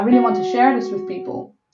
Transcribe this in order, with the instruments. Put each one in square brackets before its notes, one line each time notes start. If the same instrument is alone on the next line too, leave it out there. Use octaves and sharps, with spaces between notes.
[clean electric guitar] F#4